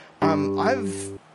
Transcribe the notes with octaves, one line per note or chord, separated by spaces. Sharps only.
G2